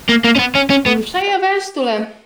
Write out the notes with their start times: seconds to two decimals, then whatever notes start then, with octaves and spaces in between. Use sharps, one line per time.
0.09 A#3
0.24 A#3
0.36 C#4
0.39 B3
0.55 C#4
0.70 C#4
0.86 B3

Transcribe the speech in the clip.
Un šajā vēstulē